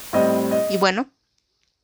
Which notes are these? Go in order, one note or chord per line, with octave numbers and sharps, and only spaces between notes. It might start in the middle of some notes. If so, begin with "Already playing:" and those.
A2 G3 C4 D#5
D#5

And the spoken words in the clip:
Y bueno,